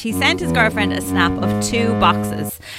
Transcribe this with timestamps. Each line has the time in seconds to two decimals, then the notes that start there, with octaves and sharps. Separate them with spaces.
0.10 F#2
0.42 E2
0.75 F#2
1.08 F#2
1.41 G#2
1.73 G#2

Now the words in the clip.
He sent his girlfriend a snap of two boxes.